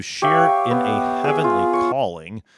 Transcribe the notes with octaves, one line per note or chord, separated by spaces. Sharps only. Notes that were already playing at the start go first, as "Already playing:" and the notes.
G4 C#5 E5 F5
B3
G#4 E5
F4
C#5